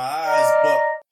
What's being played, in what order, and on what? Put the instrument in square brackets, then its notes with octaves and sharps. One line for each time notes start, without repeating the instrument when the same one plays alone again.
[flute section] D5 D#5 A#5 F6